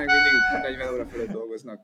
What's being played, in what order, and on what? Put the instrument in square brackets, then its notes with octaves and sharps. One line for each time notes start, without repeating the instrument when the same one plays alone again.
[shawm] F#5